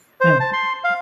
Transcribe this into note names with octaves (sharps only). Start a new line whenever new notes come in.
C5
A5
C6
F5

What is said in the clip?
Mm.